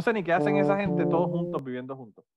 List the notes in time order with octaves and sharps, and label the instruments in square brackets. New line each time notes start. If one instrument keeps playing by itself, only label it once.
[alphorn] D3
[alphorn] D3 [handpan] F3